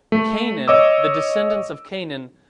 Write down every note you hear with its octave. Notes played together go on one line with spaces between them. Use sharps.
A3
C#5 D#5 D6 E6